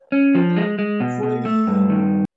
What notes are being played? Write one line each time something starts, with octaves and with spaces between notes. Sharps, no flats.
C#4
F3
G#3
G#3
B2
B2
A3
G2
D#3